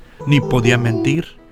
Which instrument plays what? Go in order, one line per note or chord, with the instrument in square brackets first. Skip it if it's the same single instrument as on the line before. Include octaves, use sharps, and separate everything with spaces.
[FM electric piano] D#3 A4 B4
A#4
G#3 G4 A4
A2 F4 G4
F#3 E4 F#4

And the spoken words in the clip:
ni podía mentir,